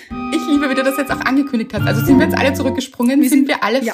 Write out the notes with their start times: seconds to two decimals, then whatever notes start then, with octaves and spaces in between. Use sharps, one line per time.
0.10 B3 G4 D#6
1.09 C4 D4
1.77 A2 C#3 D4 F6
2.07 F#2 G#3 F4 E5 A#5